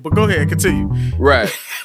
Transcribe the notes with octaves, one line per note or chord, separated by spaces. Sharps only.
F#2 A2 E3 G#3
G2 D#3 E3 G3
G#1 D2 G3 D4
E1 B2
E2